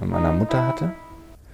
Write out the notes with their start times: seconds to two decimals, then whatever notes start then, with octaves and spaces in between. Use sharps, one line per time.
0.13 D#4
0.49 E4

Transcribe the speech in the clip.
mit meiner Mutter hatte.